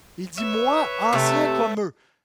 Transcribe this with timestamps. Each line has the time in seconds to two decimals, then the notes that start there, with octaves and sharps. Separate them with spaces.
0.38 B4 C#5 E5
1.13 C3 A3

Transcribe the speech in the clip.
il dit moi, ancien comme eux.